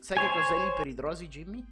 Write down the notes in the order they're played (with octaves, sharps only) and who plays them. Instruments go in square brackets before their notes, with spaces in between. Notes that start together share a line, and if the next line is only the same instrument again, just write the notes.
[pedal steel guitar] C5 C#5 G#5